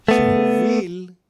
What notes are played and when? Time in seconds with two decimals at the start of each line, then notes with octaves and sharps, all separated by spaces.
0.08 A3 B3